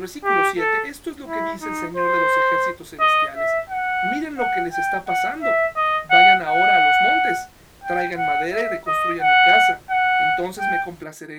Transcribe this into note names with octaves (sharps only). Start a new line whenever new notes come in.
G4
A4
E4
D#4
C5
D#5
E5
F#5
F#5
G5
F#5
E5
D#5
F#5
F#5
G5
F#5
E5
D#5
F#5
F#5
G5